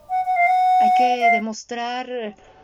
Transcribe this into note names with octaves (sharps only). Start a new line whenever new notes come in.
F#5
F#5
F5
F#5
F5